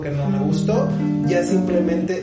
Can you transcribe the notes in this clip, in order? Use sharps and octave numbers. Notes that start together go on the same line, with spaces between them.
G3
D#3
A#3
D4
A#3
F#3
D#4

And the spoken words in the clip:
que no me gustó, ya simplemente